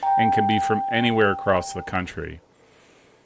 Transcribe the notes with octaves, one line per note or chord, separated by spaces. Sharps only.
G5 A#5